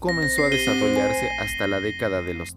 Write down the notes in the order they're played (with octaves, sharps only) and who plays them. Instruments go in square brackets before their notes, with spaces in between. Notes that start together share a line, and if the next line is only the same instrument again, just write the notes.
[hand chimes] C4 [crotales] A#6
[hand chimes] C5 [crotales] A#6
[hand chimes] C4 [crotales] C7
[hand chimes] G4 [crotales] D#7 G7
[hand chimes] C4
C5
G#5